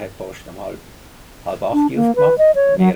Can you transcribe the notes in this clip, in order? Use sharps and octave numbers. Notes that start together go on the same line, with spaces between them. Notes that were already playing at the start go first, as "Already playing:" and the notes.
D4
A#3
B4
D#5
C#5
F#3